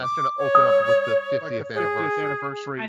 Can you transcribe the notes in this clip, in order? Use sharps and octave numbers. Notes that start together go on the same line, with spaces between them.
D6
C#5
D#6
G#4